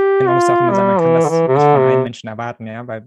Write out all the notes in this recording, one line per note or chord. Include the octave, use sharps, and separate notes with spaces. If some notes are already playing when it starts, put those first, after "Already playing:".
Already playing: G4
F4
G3
E3
D3
E3
C3
D3
C3